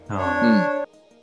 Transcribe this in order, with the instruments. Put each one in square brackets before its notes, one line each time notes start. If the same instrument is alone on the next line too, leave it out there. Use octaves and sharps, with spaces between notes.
[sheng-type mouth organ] D4 C#5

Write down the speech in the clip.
うん。